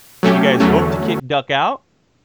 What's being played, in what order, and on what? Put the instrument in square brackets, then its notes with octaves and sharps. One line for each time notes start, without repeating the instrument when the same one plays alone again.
[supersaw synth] F#3 A3 C#4 G4
E2 D3 F#3 A3 C#4